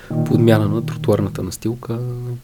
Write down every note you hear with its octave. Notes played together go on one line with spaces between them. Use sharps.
A#2 D#3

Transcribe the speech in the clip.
подмяна на тротуарната настилка